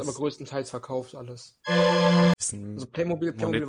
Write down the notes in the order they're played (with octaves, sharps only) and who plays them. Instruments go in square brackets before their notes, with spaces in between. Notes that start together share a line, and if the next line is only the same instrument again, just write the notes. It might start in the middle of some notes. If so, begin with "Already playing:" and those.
[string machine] F3 B4 D5 A5 C6 G#6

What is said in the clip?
aber größtenteils verkauft, alles. Bisschen, Also Playmobil, Playmobil Moneten.